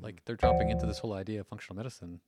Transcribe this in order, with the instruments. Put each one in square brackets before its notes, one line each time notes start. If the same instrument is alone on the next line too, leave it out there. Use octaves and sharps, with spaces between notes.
[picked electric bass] D2 E3 F3 [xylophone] C5 D5 F#5